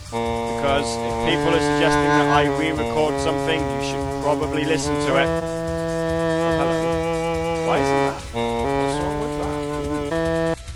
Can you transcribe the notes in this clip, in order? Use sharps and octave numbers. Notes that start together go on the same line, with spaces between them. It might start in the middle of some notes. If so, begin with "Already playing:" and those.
A#2
D3
C#3
A#2
C#3
D3
E3
E3
C#3
A#2
C#3
D3
E3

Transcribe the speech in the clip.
Because if people are suggesting that I re record something, you should probably listen to it. Oh, hello. Why isn't that? What's wrong with that? Ooh.